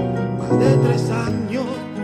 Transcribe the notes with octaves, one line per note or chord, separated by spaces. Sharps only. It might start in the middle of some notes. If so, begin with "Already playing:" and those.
Already playing: B2 F#3 B3 F4
B2 G#3 D#4 F#4 B4